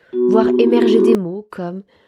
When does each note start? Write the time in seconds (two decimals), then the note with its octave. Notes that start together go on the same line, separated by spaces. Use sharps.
0.13 B3 F#4
0.42 G4
0.56 E4
0.70 F#4 G#4
0.87 G4
0.98 B3 F#4 G#4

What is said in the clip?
voir émerger des mots comme